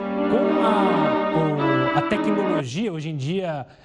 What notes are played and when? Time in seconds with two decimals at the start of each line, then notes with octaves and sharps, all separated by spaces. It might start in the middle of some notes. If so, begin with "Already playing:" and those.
Already playing: G3 A#3 C#4
0.17 D4
0.45 D#4
1.57 D4 E4
2.14 E3 G#3 B3 D4 D#4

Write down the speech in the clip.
com a, o, a tecnologia, hoje em dia